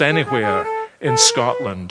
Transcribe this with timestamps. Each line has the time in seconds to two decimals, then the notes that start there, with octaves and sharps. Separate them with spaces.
0.10 G#4
0.26 G#4
0.42 G#4
0.63 A4
1.06 A4
1.19 B4
1.27 A#4
1.49 B4